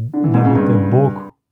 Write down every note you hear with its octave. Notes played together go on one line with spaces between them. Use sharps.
D3
E3
G#2
C#3
G2